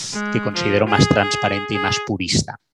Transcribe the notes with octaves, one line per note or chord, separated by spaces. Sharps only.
G#3
F3
G#4
G#4
G#4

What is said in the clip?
que considero más transparente y más purista.